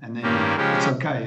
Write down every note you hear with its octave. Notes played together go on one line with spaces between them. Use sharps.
G2 D#3 A#3 C#4 G4
C#3 F3 G#3 C#4 G4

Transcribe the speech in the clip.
And then it's okay.